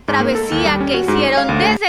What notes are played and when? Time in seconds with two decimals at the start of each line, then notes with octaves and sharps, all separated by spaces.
0.08 G#2
0.20 A#3
0.35 A4
0.52 D#2
0.65 G3
0.80 C#4
0.94 F#4
1.08 G#2
1.25 C#5
1.37 F5
1.49 D2
1.62 A3